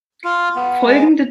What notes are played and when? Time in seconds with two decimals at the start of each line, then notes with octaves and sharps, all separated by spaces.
0.24 F4
0.56 B3
0.86 G#3